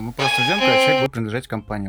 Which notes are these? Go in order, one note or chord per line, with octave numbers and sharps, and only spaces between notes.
G#5
C4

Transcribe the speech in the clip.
Мы просто ждем, когда человек будет принадлежать компании.